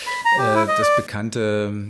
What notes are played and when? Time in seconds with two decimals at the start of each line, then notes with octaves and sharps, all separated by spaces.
0.07 B5
0.25 A#5
0.38 G4
0.55 E4
0.68 D#5
0.82 D5